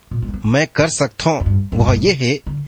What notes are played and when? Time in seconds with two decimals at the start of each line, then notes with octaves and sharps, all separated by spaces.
0.11 A#2
0.22 G#3
0.28 G3
0.34 F3
0.45 F3
0.79 G#2
1.40 F2
1.46 G2
1.72 G2
1.79 G#2
1.87 G2
1.96 G#2
2.04 C3
2.47 D3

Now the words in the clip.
मैं कर सकता हूँ वह ये है